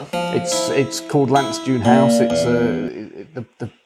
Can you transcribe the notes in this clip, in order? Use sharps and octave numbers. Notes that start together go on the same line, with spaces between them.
F3
E4
E4
A#2
E2